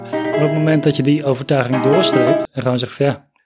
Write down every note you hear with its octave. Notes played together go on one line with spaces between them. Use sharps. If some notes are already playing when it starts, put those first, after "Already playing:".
Already playing: A#2 G3
D#4 G4
G4
E4 G#4
B2 G#3 D#4 G4
E4 G#4
D#4 G4
E4